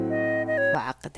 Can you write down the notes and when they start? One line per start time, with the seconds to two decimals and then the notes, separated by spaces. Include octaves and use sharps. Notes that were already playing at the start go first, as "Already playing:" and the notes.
Already playing: A2 F#3 C4 F#4
0.10 D#5
0.47 D#5
0.58 C#5